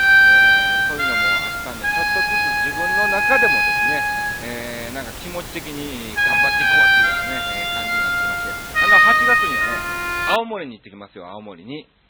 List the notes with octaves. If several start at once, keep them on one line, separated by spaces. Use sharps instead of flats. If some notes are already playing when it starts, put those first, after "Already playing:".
Already playing: G5
F5
G#5
G#5
G#5
G5
F5
D#5
D#5
F4